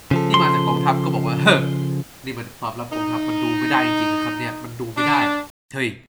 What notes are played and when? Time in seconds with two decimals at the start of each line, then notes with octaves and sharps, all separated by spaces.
0.11 C#3 F3 A4
0.34 C6
2.91 D#4
4.97 D4